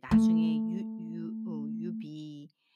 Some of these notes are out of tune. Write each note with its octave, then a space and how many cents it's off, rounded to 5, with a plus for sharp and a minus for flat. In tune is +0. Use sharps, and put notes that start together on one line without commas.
A3 +10